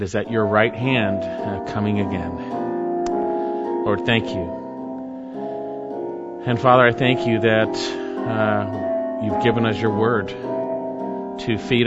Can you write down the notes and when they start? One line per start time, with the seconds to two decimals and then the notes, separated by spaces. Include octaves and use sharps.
0.24 F#3 A3 D4
0.81 F#3 B3 E4
1.38 A#3 D4 G4
1.95 B2 G3 C4
2.51 A#2 F3 A#3 D4
3.07 G#3 C#4 E4
3.64 C4 F4 A#4 C#5
4.21 C3 E3 G3 C4
4.77 F#3 A3 C4
5.33 C#3 E3 G#3 C4
5.90 A#2 F#3 A#3 D4
6.47 A#3 D#4 G4 C5
7.03 F3 A3 C#4
7.60 C4 D#4 G4
8.17 A3 C4 D#4 F#4
8.73 A3 D4 F#4
9.30 B2 G#3 C#4
9.86 B2 G3 B3 D4
10.43 C3 D#3 F#3 A3
10.99 G3 A#3 D#4 G4
11.55 D3 G3 B3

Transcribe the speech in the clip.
is at your right hand uh, coming again. Lord, thank you. And Father, I thank you that uh, you've given us your word to feed